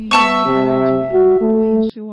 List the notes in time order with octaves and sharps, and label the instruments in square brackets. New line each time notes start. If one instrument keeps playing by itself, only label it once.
[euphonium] B3 [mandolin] E5 A5 C#6
[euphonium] C3
F#4
A3